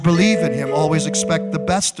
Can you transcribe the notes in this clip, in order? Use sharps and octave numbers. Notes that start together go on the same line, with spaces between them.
A4 B4 E5
A3
G#4
G3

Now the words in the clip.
believe in him, always expect the best